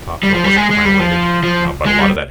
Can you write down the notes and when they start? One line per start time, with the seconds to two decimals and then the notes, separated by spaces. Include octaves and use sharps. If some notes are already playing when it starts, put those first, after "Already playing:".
0.23 G3
0.34 F3
0.44 G3
0.56 G#3
0.70 G#3
0.85 G3
0.99 F3
1.43 F3
1.86 G#3
2.00 G3